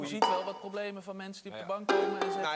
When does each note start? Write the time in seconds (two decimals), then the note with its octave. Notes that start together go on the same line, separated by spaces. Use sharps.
0.22 A#5 B5
1.89 F4 G4 G#4
2.21 G4